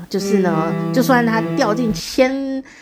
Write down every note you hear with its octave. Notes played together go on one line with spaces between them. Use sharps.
G3
E3
E3